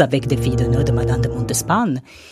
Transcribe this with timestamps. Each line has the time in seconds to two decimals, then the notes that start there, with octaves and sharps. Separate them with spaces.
0.19 C#2 A#2
1.30 A1 A2